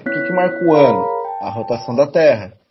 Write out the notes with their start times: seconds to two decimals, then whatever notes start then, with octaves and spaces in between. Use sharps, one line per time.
0.06 B3 C#4 E4 C#5 F#6 B6
0.74 G#4 A#4 C#5 F5 A#5 B5
1.25 G5 A5